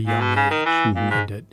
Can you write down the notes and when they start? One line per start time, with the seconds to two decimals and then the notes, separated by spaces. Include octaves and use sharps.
0.07 A#2
0.21 B2
0.36 C#3
0.51 D#3
0.66 E3
0.96 A#2
1.10 G#2